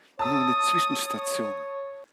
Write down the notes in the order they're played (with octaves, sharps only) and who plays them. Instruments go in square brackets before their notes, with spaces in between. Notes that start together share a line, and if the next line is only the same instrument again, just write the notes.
[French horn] C#5 [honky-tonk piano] A5 E6 [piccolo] D#6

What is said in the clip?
nur eine Zwischenstation.